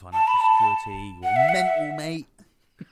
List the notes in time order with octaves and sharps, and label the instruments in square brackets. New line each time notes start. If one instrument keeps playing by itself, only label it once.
[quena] A5
B5
A5
F#5
E5
F#5
E5